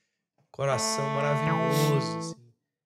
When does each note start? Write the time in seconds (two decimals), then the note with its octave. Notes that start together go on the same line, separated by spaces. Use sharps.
0.71 A3
1.47 E3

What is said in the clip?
coração maravilhoso, assim.